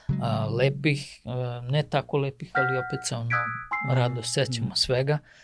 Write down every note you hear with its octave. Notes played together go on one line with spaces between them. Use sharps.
C#3 F#3 G#3
F#5 F6 G6 A#6 B6
D#6 E6 F#6 G#6 B6 D7
G#5 C6 E6 C7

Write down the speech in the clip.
a, lepih, a, ne tako lepih, ali opet se ono rado sećamo svega.